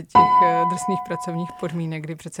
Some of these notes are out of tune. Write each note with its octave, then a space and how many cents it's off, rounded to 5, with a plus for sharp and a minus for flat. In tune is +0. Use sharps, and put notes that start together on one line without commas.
F#5 -25 B5 +20